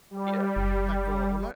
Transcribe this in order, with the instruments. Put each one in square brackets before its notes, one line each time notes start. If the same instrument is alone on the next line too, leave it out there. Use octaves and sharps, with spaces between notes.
[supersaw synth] G3
[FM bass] F#1